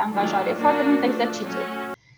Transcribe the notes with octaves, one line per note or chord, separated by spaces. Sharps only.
D#3 F#3 A3 D4 F4
A#3 D4 F#4
F3 A3 D4
F#3 A3 C#4 F#4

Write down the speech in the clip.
angajare, e foarte mult exercițiu.